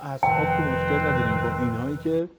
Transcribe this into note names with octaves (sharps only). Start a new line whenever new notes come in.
F1 D#3 C4 B4 G5